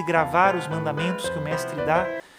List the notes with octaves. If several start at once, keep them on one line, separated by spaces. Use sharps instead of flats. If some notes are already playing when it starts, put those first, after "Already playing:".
Already playing: G#5 B5
E2 F5 A5
B2 G#3 B3 F4 C5
A2 B4
G#3 C4 F4 B4
F2 C5
C3 F3 B3 E4 C5
E2 B4 D5
C5 E5
E4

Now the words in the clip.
e gravar os mandamentos que o Mestre dá,